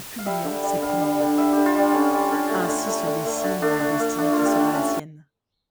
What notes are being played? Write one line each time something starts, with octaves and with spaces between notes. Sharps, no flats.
F5
G3 E5
D3
G3
D3 F5
G3
D3
G3 E5
D3 G4
F4
G3 D4
D3 C#4
G3
D3
A3
D3
A3
D3
A3
D3
A3 D4
D3
A3
D3 D4
A3 F4
G4
D3 D4
D3 C#4